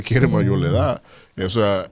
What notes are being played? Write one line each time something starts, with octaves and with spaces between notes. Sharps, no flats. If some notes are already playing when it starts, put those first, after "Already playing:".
E3
E3
B2
C#3
D3
F#2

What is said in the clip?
quiere mayor de edad. O sea,